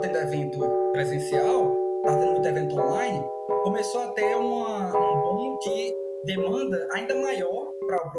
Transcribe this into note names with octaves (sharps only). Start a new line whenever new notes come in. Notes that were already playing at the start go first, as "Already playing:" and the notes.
Already playing: F#4 A4 D5 G5
F#4 A4 D5 G5
F#4 A4 D5 G5
F#4 A4 D5 G5
G#4 B4 D#5 G5 B5
G#4 B4 D#5 G5 B5
G#4 B4 D#5 G5 B5
G#4 B4 D#5 G5 B5
G4 A#4 C#5
G4 A#4 C#5
G4 A#4 C#5
G4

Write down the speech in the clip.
tendo evento presencial, estava tendo muito evento online, começou a ter uma, um boom de demanda ainda maior para